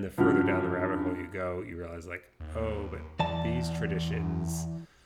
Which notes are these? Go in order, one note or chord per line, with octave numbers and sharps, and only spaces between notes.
C#2 G2 F3 F#4 F6
D#2
E2 E3 D5 A5